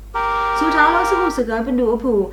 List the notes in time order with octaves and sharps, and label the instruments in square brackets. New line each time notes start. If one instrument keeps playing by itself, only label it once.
[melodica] G4 A#4